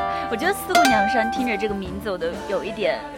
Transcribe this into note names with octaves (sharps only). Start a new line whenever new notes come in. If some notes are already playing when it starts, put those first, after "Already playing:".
Already playing: G4 D5 F5
F5
G5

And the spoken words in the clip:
我觉得四姑娘山听着这个名字，我都有一点，